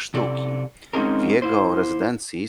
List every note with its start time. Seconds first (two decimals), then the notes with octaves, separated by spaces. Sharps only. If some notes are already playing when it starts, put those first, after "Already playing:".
0.14 C3 A4 D5
0.93 G#3 C4 C#4 D#4 G#4 A#4
1.42 E4 C5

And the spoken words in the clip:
sztuki. W jego rezydencji